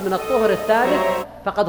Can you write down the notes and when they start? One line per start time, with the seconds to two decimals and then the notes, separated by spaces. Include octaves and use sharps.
0.15 A4 D#5
0.83 F#3 G3 C5 C#5 E5 A#5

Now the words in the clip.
من الطهر الثالث فقد